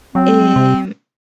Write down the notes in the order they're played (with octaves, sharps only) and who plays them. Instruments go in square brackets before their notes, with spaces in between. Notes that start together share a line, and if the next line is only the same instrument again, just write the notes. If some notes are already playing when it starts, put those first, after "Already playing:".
[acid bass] F#3 [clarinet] C4
[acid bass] G3
F#3
C3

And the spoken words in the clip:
eh,